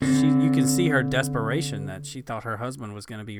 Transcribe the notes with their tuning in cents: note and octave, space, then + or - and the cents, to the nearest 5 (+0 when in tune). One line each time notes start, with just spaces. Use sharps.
D3 -35 C4 +0